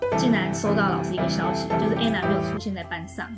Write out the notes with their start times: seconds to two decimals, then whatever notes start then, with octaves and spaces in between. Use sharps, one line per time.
0.02 B4
0.12 D2 C3 E3 G3 A4
0.65 D2 C3 E3 G3
1.18 D2 C3 E3 G3
1.44 A4
1.70 D2 C3 E3 G3 A4
1.96 G4
2.22 A1 A2 E3 G3 G4